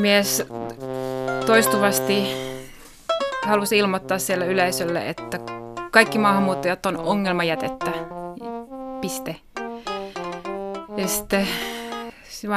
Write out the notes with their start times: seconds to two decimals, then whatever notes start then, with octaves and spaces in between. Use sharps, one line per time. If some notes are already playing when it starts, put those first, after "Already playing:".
Already playing: C#5
0.20 C3
0.50 A#2
0.79 C3
1.28 F5
1.41 E5
1.54 C#5
1.66 C5
3.09 E5
3.20 C#5
3.32 C5
3.43 C#3 A#4
3.71 C3
4.01 C3
4.30 C3 C#4
4.59 E4
4.88 C#4
5.18 A#2 E4
5.47 F4
5.77 F4
6.01 F4
6.05 C#3 G4
6.94 E3
7.23 F3
7.53 C4
7.81 E3 F4
8.11 F3
8.40 A#3
8.69 C4
9.57 A#3 G4
9.86 G3 G#4
10.16 F3 G4
10.24 F4
10.32 G4
10.45 G3 F4
10.74 E4
10.89 G#3
11.03 E4
11.33 A#3 G4
11.62 G4
11.92 G#4